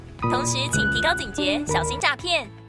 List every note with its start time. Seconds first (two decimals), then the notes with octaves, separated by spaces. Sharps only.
0.22 A#2 B5 D#6
0.73 C#2 F#6
1.38 D4
1.68 D#2 A#4 B5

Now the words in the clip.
同时，请提高警觉，小心诈骗。